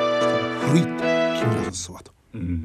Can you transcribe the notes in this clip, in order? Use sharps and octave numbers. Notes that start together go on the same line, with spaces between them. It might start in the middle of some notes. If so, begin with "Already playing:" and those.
Already playing: B2 B3 E4 A4 D5
B2 B3 E4 A4
E3 B3 E4 B4
E3 B3 E4 B4 E5
E3 G#3 B3 F4 A4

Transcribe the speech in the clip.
そしたら古いって君の発想はと、